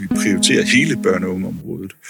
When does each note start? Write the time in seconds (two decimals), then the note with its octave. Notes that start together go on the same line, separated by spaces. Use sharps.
0.11 G#3 B3